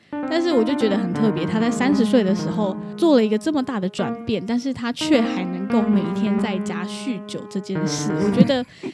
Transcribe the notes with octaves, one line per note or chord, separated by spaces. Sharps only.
D4
C4
F4
D#4
D4
C4
A#3
D3
D#3
D#3
F3
A#3
G#3
G3
G#3
F3
D#3
F3
G#3
A#3
D#4
A#3
C4
A#3
G#3
G3
G3
G3
G3
G#3
D#3
D3
D3
D#3
G3
A#3